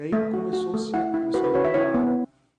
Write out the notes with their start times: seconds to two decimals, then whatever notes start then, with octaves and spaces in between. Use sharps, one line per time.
0.12 A3 E5
0.34 F#4
0.53 F#4
0.74 A3
0.94 E4 F#5
1.14 E4
1.34 F#4 B4
1.44 B4
1.54 F#4 C#5
1.65 E5
1.74 E4 C#5
1.94 B3